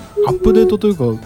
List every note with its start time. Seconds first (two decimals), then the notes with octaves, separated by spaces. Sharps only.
0.17 G#4
0.28 F#4
0.40 F#4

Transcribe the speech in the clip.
アップデートというか